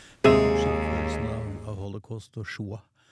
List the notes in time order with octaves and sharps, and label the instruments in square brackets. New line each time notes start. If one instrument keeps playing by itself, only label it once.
[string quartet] D#2 [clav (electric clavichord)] C3 E5 [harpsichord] G#3 [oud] G#4